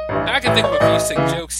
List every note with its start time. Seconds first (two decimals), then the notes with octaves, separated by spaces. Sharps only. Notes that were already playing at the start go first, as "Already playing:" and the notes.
Already playing: D#5
0.09 A1 G2 E3
0.45 A1 A2 E3
0.64 C#5
0.72 D5
0.80 A1 A2 E3 D#5
1.16 C#3 E3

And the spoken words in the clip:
Now, I can think of a few sick jokes